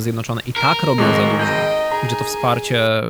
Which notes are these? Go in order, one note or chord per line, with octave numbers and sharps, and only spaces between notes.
A#4
G#1 F2 G#3 D#4 F#4 D#5 D6
D#4 D#5 G5 G6
G#4 A#5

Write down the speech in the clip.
Zjednoczone i tak robią za dużo, gdzie to wsparcie